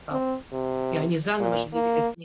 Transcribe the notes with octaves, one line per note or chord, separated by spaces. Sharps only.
C4
C3
A#2
A#3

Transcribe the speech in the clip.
Хавой. И они заново же не, не